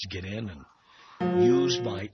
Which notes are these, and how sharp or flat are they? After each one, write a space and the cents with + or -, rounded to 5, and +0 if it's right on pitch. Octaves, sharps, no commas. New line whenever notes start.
F3 +35